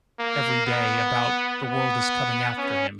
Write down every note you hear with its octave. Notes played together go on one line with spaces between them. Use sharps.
A#3
B3
B3
C#4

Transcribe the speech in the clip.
every day about the world is coming after him.